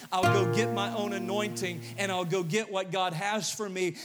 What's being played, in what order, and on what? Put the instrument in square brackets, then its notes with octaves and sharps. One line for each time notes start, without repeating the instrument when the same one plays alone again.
[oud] A#2 F4